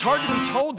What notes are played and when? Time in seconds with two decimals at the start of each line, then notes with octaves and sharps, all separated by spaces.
0.06 D3
0.17 E3
0.29 F3 C4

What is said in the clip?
hard to be told